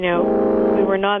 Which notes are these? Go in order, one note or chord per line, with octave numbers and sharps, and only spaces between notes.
G#3 A#3 C4 E4 G4